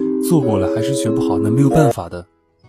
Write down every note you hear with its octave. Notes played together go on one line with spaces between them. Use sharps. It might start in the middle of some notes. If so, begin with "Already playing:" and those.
Already playing: C4 D#4 G4
E4 G#4 C#5
C4 E4 G#4
F4 A#4 D5 F5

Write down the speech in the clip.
做过了，还是学不好，那没有办法的。